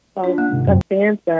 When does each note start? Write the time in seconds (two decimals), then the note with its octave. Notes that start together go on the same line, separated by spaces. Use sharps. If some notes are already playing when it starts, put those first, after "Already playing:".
0.24 D4 F4
0.38 A#3
0.51 G#2 C3 D#3 G#3
0.68 F#2 C4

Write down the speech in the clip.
So that's the answer.